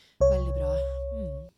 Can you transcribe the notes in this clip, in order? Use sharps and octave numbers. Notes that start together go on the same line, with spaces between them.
C2 C#5